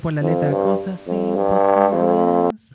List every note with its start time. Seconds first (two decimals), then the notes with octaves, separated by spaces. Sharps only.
0.21 F2
0.50 G2
1.07 F2
1.36 G2
1.93 F2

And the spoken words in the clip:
por la letra Cosas imposibles.